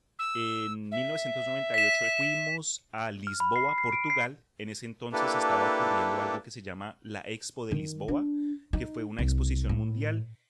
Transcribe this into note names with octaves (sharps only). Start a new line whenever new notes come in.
E6
E5
B6 E7
F6
B5
C7
C7
D7
C7
A#3 D4 E4 G4 A4 B4
D#3
D4
D#4
C2
A2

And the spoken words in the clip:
en 1998 fuimos a Lisboa, Portugal. En ese entonces estaba ocurriendo algo que se llama la Expo de Lisboa, que fue una exposición mundial.